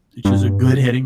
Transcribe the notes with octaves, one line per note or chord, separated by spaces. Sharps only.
G2